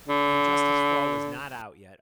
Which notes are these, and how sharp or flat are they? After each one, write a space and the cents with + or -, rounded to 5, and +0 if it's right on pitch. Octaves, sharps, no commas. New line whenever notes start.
D3 -35